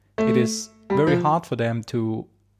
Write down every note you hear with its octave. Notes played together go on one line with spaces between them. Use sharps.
A3
G3
F3